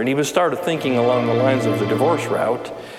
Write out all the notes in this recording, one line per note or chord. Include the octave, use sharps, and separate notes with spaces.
A#2 A#3 D4 E5 C6 D6